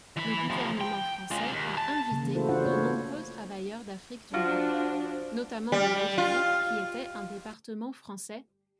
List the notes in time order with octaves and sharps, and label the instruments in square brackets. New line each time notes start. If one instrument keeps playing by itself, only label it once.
[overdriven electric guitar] E3 B5
C3 F3
G5
G#3 F4
D#2
A5
[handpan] C#3 A#3
E3 A#3
A3 E4 F#4 A4 C5
D4 F4 C5 F#5
A#3 B3 F4 C#5
F4
[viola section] F3 D4 [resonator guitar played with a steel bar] F4 F#4
[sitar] G3
F4